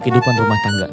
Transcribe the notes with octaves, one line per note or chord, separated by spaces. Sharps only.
F#4
A5
A#4
A#5
F#6